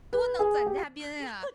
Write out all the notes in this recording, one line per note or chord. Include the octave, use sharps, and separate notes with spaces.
B4
G#4
G4